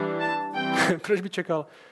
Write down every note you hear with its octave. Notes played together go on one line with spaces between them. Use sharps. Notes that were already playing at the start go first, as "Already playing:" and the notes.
Already playing: E3 G3 D4
A5
E3 G3 C4 G5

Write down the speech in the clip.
Proč by čekal,